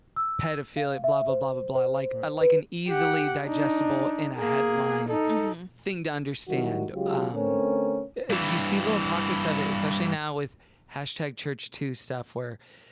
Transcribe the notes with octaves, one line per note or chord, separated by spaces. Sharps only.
E6
F5
E5
C5
C5
B4
G4 F#5
D4 D#4
A#3 G#4
D#4 A4
D#3 F#3 G3 E4 F#4
C#3 F#3 G#3 F4 G4
D3 A3 C4 C#4 A#4
G2 E3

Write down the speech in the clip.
pedophilia, blah, blah, blah, blah, blah. Like, uh, like an easily digestible in a headline thing to understand. Um, you see little pockets of it, especially now with hashtag church 2 stuff where